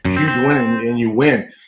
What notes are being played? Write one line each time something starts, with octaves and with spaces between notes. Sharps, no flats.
F#2
C4
C4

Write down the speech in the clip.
huge win, and, and you win